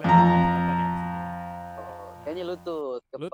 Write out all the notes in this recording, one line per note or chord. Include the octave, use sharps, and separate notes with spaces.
F2 A#5